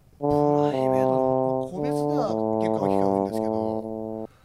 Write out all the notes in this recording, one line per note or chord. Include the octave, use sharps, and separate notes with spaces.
D3
C3
D3
A2
G2
A2
A2